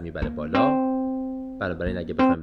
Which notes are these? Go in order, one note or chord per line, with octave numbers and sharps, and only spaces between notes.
A#3
C4
A#3
C4